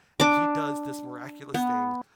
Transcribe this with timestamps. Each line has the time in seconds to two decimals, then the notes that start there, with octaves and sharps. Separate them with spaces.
0.20 D4 D6
1.54 B3